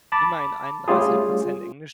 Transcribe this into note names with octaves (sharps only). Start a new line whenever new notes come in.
A5 B5 D6 A6
G3 A3 C#4 F4 G4 G#4